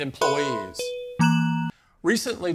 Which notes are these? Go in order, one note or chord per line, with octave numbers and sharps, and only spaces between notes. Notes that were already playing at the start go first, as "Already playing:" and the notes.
A4 B4 E5 B5 C6 F#6
B4
E3 A#3 A#5 F#6 E7 F#7